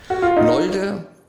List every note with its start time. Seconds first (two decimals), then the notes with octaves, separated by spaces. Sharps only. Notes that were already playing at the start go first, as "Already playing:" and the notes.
0.10 F#4
0.22 F4
0.37 D#4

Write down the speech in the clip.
Nolde